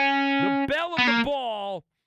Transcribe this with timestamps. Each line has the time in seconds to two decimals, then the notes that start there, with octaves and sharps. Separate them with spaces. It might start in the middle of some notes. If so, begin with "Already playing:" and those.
Already playing: C#4
0.98 B3
1.08 A#3